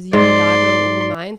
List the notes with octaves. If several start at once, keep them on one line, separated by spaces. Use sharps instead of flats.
G#2 D5 C6